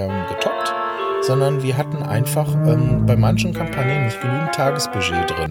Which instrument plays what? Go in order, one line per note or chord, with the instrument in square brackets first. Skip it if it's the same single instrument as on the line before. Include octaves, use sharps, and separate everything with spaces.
[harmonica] C#4 A4
[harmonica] A3 A#3 F4 [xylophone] C#5 E5
[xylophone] E6 G#6
G4 C#6
[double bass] D3
D#3
A1
[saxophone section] E3
G3
C#4
F4
B3
B3
G4
C5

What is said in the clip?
haben getoppt sondern wir hatten einfach ähm, bei manchen Kampagnen nicht genügend Tagesbudget drin.